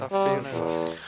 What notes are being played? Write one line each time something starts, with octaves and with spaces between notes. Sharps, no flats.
G3
E2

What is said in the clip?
tá feio o Nossa.